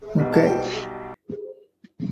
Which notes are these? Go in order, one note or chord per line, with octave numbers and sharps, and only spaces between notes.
B1 B2 G3
A5
G5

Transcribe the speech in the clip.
Ok.